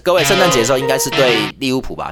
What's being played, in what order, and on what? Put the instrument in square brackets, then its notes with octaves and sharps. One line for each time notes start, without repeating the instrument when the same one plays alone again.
[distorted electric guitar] C#3
[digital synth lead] C5
B4
A#4
[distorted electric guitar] D3 [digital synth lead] E4
[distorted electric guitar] C3 [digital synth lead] F#4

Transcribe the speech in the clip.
各位圣诞节的时候应该是对利物浦吧？